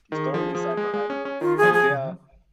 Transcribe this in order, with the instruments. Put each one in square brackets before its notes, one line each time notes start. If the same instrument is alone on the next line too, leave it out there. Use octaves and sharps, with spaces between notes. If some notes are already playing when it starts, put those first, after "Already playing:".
[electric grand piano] D#3 [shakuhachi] G#4
[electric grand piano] F3
F3
G#3
G#3
C#4
C#4
[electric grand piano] D#3 [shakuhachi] F4
[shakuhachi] G#4
[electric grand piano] F3
[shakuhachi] G#4